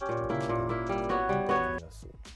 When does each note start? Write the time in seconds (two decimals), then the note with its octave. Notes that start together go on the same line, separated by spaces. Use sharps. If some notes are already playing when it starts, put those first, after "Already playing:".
Already playing: C#4 G4
0.09 A#2
0.29 A#3 E4
0.49 A#2
0.69 A#3 E4
0.89 G3
1.09 B3 F#4 C#5
1.29 G3
1.49 B3 F#4 C#5